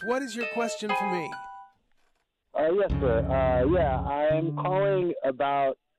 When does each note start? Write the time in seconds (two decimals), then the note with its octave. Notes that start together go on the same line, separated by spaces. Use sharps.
0.01 G6
0.41 A4 D#5 E7
0.89 G#4 C5 G5 G#5 B5
1.32 F#6
2.90 C2 F2 C#3
4.30 D3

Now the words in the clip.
What is your question for me? Uh, yes, sir. Uh, yeah, I'm calling about.